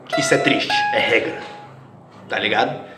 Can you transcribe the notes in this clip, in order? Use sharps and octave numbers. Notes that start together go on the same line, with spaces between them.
E5 F5
G#5